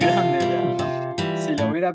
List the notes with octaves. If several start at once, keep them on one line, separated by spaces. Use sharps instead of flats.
C3 F4 A4
E3 G3
C3
E3 G3
A2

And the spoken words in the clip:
grande ya, ¿no? Si la hubiera